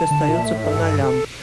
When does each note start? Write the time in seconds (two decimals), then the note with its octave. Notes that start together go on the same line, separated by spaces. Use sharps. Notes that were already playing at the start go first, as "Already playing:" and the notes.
Already playing: A5
0.11 D3
0.28 A#2 E5
0.46 A2
0.63 G2 A4
0.77 A2
0.82 G2
1.00 A4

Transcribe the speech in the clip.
остается по нолям?